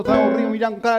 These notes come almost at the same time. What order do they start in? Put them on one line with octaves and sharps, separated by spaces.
B4 C4 A3 C#5